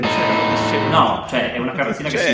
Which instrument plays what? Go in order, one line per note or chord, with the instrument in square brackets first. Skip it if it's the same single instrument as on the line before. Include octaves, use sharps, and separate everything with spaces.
[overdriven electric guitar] A2 D#4